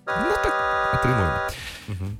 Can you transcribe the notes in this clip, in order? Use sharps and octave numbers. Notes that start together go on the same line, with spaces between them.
G4 B4 C#5 D#5 D#6 F6